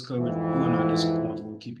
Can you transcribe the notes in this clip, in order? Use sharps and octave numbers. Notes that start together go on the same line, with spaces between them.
F2 G#2 E3